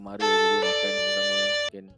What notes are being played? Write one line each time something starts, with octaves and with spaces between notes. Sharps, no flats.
A4
D5